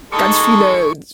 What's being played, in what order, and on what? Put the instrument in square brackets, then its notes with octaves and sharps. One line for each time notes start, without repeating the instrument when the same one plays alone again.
[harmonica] G#3 A4 [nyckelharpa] D#4 D#6 [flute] A5 [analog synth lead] C#6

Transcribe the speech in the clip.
ganz viele